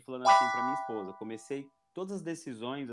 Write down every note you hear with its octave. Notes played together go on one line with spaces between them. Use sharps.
E5 G5 B5 D6 F#6 B6